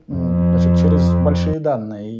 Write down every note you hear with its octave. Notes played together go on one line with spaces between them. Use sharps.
F2